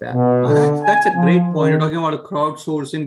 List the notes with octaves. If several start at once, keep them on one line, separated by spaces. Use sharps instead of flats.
B2
D3
G#5
F3
D#3